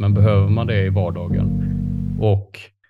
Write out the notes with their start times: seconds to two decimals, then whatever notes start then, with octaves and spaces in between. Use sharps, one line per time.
0.10 F#2 D#3 G3
1.30 G1 G2 D3 F#3 A#3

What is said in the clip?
Men behöver man det i vardagen? Och